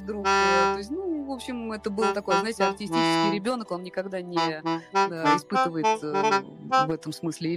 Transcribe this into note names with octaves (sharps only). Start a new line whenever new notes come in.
G3
G3
G3
G3
E3
E3
E3
G3
D3 D4
C4
A3
G3
A3
G3
C4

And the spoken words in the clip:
друг. Э, то есть, ну, в общем, это был такой, знаете, артистический ребенок, он никогда не э, испытывает э, в этом смысле